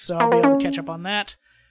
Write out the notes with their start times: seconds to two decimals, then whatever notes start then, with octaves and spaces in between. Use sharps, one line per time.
0.20 A#3
0.32 A#3
0.43 C#4